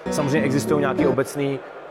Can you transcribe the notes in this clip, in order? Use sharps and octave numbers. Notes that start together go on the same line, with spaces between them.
F#3 B3
A2
F#3
F3 D4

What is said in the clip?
Samozřejmě existují nějaký obecný,